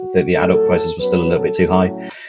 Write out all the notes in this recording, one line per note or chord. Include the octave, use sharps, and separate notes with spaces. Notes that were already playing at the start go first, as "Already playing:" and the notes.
Already playing: F#4
A2 F#3 A3 A4
F#2 F#3 B3 B4
A4
A2 F#3 A3 C#4